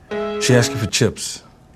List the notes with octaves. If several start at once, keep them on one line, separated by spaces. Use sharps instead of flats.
G#3 G#4 E5
C#3